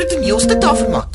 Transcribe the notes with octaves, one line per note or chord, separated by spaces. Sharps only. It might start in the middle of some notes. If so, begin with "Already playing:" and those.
Already playing: C5
A#3
A#3
A3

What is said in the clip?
'n toneelstuk daarvan maak.